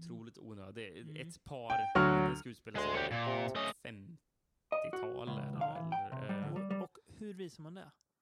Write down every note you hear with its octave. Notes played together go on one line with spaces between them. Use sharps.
G5
D2 F#3 F#4 C#6 F6
D2 G#3 C6
G4 C#5
A#2
C3
A3 C#4 D#5
D#5
F#4
C#2
F5
E3
G5
C3
G3
D3
G3
G3